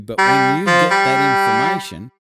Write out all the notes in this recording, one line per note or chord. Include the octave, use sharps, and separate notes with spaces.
G3
F3
G3